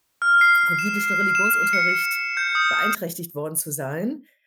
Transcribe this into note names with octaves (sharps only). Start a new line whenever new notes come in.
F6
C7
E7
E7
C#7
G6
D#6